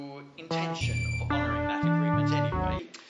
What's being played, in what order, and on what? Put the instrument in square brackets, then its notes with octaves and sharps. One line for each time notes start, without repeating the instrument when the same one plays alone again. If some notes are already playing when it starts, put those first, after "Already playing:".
[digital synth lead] E3
[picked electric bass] E1 A#2 [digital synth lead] D7
[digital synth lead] D4
[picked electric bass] E3
A2 D3
[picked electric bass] G#1 D#2 D4 [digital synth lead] F#3